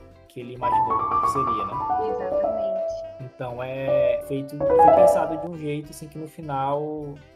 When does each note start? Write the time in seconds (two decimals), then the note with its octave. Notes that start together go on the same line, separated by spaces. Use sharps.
0.63 B5
0.72 A5
0.90 C#6
0.99 D6
1.11 D6
1.23 C#6
1.35 D6
1.47 D6
1.60 D6
1.72 B5
1.80 A5
1.90 F#5
1.98 A4
2.08 B4
2.20 C#5
2.32 D5
2.44 E5
3.88 D5
4.60 C#5
4.70 B4
4.79 G#5
4.87 E5
4.97 D5